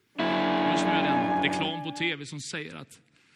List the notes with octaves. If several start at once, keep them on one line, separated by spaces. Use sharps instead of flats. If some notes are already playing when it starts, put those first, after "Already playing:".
F#2 D4 E4 G#5